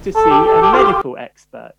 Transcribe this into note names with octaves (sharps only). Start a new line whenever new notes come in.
A4
G4
A4
G4
F4
G4